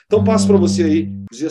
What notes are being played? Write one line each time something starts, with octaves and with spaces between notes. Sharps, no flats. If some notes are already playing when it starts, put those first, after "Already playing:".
G2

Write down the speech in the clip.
Então, passo para você aí dizer